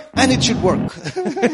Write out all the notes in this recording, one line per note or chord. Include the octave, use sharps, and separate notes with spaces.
F#2 C#4 D4
D#2 C3
B3
G1 C#2
E1 A1 B2 G#3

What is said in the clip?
and it should work.